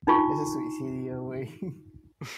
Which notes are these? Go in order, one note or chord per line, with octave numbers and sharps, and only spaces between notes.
D4 D#4 F4 C#6